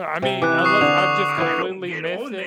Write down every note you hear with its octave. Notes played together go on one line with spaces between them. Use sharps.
C3
E3 D6 F#6
C#6 D#6 C7
D3 F7
B3 E4